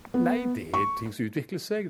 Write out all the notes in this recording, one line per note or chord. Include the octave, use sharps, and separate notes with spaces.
B3
C#6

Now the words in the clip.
Nei, det er ting som utvikler seg.